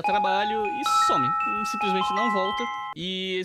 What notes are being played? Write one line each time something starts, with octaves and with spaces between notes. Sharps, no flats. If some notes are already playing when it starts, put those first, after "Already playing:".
G#5
F#6
D#7
E6
A#6
E7
G#5
C6
B6
G7
C7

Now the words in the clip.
a trabalho e some. Simplesmente não volta. E